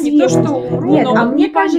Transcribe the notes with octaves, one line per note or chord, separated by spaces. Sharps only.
B2 E3
B2 E3
D3 F#3
E3 A3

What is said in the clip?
Не то, что неизвестность. умру, Нет, но а вот мне непонятно.